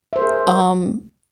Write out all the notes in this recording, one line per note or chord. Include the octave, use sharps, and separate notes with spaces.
G#4 A#4 C5 E5